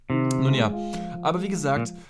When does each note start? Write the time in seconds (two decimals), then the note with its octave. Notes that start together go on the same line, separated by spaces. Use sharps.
0.10 C3 D#3
0.31 D#3
0.52 G#3
0.73 F4
0.93 F3
1.14 F3
1.34 G#3
1.55 F4
1.76 A#2 F3